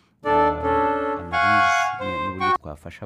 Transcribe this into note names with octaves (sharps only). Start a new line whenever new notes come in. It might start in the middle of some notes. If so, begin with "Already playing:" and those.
D4 A4 D5
C#4 D4 A4
F5 F#5 G#5 C#6
C5
F#4 G5 C#6